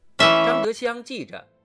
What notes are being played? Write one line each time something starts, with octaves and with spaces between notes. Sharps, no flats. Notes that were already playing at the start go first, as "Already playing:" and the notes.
E3 A3 C#4 E5